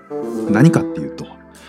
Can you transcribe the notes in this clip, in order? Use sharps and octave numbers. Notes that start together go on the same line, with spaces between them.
D3
A#2
A2
E3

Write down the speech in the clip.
何かっていうと